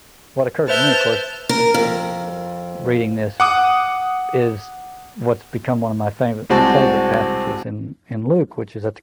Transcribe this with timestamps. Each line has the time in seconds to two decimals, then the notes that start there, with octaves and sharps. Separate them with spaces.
0.68 B4 C5 E5 A5 F6 G6
1.49 A#4
1.74 F2
3.40 F#5 D6 D#6
6.50 C2 G#3 C4 F#4 A5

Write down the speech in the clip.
What occurred to me, of course, reading this, is what's become one of my favorite favorite passages in in Luke, which is at the